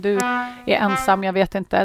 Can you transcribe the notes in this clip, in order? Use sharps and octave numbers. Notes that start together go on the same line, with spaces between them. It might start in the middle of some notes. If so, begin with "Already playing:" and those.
B3
C4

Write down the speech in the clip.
du är ensam, jag vet inte.